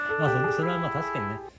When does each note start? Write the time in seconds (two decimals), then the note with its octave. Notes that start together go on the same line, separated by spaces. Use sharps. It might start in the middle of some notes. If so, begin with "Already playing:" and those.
Already playing: D4
0.09 A4
0.26 G4
0.44 G#4
0.63 E4